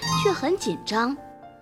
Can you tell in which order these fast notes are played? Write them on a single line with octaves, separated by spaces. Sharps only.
A#5 C6 D#6